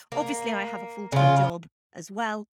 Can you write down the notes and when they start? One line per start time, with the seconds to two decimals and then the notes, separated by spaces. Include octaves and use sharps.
0.12 A#3
1.12 C#3 F4